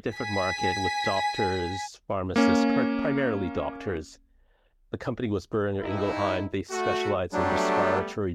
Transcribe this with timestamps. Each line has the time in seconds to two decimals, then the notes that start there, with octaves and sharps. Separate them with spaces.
0.13 G#5 B6
2.36 A#3 C#4
5.82 G2 D#4 E4
6.71 A3 F#4
7.33 F#3 G3 A3 B3 D4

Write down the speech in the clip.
different market with doctors, pharmacists, pr- primarily doctors. The company was Boehringer Ingelheim. They specialize in respiratory